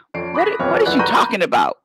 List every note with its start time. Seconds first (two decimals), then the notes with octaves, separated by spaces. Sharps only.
0.14 F2 C#4 D5 C7 D7
0.34 B5 D6 D#6 F#6 A#6 B6
0.59 D#1 F2 B3 C4 C#5 F6
0.86 F#1 E4 B4 D5 F#5 F#6
0.99 A#5 B5 C#6 G6 A#6 D#7